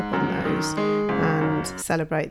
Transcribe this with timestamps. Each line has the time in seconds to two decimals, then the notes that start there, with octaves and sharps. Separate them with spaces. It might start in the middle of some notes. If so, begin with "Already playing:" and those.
Already playing: G#2
0.13 F#2
0.45 D#3
0.77 G#3
1.09 F#1
1.41 F#2